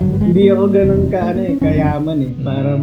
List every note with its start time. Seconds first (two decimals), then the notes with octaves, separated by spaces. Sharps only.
0.01 G#1 G2 D3 F#3
0.12 G3
0.21 G#3
0.36 A3
0.42 A#3
0.82 F1 E2 C3
1.22 A3
1.35 A#3
1.49 C#4
1.62 F#1 F2 D3 C#4
1.76 C#4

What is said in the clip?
Hindi ako ganun ka, ano eh, kayaman eh, para Mm.